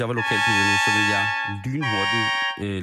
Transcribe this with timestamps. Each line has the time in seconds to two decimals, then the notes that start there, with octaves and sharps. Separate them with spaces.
0.18 C#4 G#5 A5
1.83 C#5 G5 A#5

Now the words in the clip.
jeg var lokalpolitiker nu, så ville jeg lynhurtigt øh,